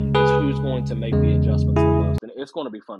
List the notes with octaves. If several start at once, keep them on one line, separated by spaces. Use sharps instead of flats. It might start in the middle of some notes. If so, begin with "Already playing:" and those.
Already playing: D2 C#3 G#3
G#4 B4
E2 C#3 G#3
E4 G#4